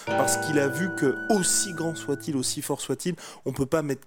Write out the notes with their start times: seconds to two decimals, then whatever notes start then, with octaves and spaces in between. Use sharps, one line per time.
0.07 A2 G3 B3 A#4 D5 G5 F#6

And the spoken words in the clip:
parce qu'il a vu que aussi grand soit-il, aussi fort soit-il, on peut pas mettre